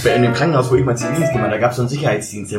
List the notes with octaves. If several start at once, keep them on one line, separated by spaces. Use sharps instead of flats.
F#4 C#5 F5
D4 A#4
D4 E4 G#4 B4
E5
E4 F#4 F#5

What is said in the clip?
in dem Krankenhaus, wo ich mal Zivildienst gemacht habe, da gab's so einen Sicherheitsdienst, der